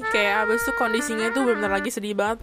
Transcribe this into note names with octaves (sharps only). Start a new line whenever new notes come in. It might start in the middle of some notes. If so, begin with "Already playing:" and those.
A4
A#4
A#4
A#4
D4
D4
F4
A#4
G4
F4
D4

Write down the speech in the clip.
Kayak abis itu kondisinya tuh benar-benar lagi sedih banget.